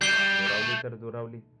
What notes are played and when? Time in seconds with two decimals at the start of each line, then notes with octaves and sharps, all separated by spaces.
0.01 G3 G6 C7 G7
0.09 A3
0.17 G3
0.47 A3